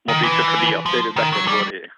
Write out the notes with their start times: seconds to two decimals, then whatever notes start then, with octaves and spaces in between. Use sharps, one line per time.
0.08 D#3
0.23 E3
0.86 F3
1.16 D#3
1.33 F#3
1.47 G3